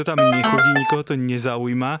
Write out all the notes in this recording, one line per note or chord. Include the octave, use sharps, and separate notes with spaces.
D#5
F4
A3
F5
A5